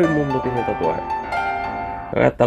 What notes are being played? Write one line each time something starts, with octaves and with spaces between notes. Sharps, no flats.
D2 D5
A5
C3
G5
A#2 A5
A5
C2
F5
G5
A1 A5